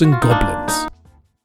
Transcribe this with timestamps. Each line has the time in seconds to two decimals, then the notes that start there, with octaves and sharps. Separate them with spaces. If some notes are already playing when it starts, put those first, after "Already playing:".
0.04 F#4
0.12 F4
0.22 D#4
0.30 A#3 D4
0.68 D#4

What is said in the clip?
and goblins.